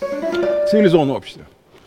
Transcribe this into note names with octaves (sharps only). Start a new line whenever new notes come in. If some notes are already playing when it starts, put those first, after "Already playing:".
C#5
D4
E4
F4
D5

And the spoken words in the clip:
Цивилизованное общество.